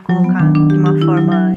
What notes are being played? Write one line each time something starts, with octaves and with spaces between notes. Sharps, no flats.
F3 F#3
B3
D#3 D4
D4
G4
G4
E4
F#3
F#3